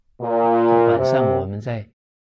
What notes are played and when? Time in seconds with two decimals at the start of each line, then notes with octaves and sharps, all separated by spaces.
0.22 A#2
0.97 C3